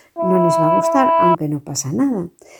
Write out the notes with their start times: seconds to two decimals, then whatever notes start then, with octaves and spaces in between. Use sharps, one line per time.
0.19 E4
0.83 E4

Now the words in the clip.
no les va a gustar, aunque no pasa nada.